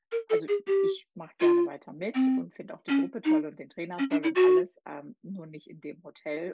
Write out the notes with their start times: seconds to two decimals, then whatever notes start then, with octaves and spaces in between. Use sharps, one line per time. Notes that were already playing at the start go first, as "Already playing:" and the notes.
0.12 A#4
0.30 A4
0.48 G#4
0.67 G4
1.41 F4
2.15 C4
2.89 C#4
3.25 D#4
3.99 C#4
4.11 D4
4.23 E4
4.35 F#4